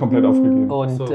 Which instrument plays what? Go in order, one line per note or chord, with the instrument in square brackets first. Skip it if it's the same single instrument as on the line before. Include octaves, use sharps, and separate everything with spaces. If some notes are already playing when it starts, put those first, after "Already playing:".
[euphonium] C4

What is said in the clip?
komplett aufgegeben. und, So.